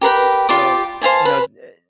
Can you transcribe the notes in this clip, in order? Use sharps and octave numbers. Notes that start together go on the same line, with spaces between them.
G4 A#4 B4 G5
F4 G4 D5 D6
C5 F5 G#5 A5
B4